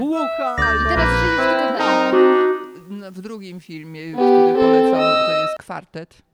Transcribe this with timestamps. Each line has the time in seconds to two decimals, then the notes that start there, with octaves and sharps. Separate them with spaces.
0.15 E5
0.58 D2 D5 G6 A#6
0.96 A#1 A#3 B4
1.38 C4 E4
1.79 C4 D#4 A#4
2.13 D4 D#4 F#4
4.15 B3 G4
4.58 C4 A4
4.96 D#5 E6